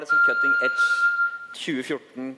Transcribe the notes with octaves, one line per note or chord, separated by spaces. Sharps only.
F6